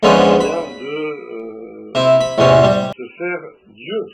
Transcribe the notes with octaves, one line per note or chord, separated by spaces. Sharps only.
E2 G#2 D3 F3 B3 C#4
B5
C3 E4
B5
A1 E2 C3 C#4
G3